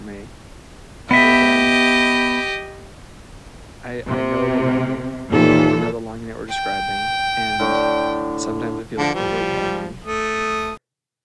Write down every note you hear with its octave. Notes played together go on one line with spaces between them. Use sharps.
B3 G4 D#5 E5
C3
D#2 A#2 E3 A4
G5
A2 D3 C#6
D3 F3 D4
F3 G3
A3 D#6